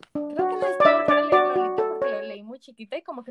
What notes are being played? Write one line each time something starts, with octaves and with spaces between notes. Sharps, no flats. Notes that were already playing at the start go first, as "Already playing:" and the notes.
D4
F#4
C#5
D5
D4 E5
D4 D5
F#4 D5
F#4
A4
C#5